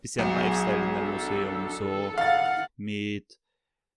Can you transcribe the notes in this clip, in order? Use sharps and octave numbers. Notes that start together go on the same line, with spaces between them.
B1 F#3 G#4
D4 A4
A4
F5 F#5 A6